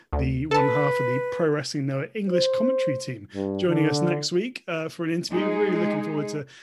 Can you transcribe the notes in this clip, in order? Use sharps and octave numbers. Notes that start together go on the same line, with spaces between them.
D2
A4 B4 A5
C5
G2
D3
G#3 D#4 G#4